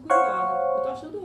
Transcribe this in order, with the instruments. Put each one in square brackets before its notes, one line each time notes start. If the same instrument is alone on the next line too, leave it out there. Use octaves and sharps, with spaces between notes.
[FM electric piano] C5 C#5 F5 F#5 C#6